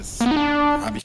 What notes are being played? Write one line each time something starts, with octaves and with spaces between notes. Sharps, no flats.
A#3
B3
D#4
D4